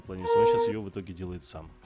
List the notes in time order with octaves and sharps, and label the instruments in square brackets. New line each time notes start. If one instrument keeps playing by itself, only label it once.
[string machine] B3 [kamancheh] A#4